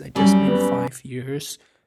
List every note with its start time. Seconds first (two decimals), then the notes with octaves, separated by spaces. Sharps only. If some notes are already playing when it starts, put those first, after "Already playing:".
0.15 F#2 G3
0.47 B3